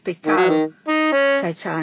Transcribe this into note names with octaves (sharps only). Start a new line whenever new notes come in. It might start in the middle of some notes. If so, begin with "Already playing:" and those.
D#3
F#3
D#3
D#4
C#4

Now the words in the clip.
pecado, sea echada